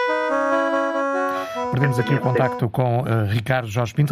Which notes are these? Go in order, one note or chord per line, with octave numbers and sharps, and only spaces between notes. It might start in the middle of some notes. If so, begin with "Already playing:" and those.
Already playing: B4
D#4
C#4
E4
C#4
C#4
F#4
E5
B3
B3
B4
B3
B3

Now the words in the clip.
Perdemos aqui o contacto com uh, Ricardo Jorge Pinto.